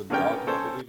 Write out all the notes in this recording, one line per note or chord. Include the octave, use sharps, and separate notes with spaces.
D3 B3 C#4 A#4 G5
C#4 A4 C5